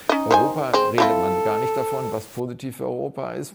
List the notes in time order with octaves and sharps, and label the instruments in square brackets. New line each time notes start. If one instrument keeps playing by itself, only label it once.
[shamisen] C#4 D#5 [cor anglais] D#4
[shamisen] D#3 C5 G#5
[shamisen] G#3 C4 [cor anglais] C5
[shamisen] C4 E4 F4 [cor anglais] A4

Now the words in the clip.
Europa redet man gar nicht davon, was positiv für Europa ist.